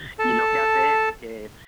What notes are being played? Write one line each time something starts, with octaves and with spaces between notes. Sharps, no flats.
A4 A5